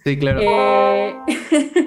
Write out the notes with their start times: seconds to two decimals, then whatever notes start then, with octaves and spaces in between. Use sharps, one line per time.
0.47 A#4
0.52 A3
0.57 C4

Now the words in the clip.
Sí, claro. Eh,